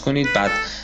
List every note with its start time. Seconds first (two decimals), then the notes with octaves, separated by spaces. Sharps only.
0.24 B4
0.46 A4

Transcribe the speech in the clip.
کنید بعد